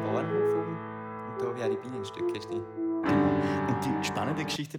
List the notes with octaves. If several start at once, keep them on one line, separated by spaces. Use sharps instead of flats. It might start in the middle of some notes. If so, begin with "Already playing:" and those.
Already playing: A2 E3 A3
G4
G#4
G4
G4
G4
F4
F4
E4
G#1 F#2 D3 G3
D#4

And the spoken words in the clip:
Bauernhof oben und da habe ich auch die Bienenstöcke stehen. Genau. Und die spannende Geschichte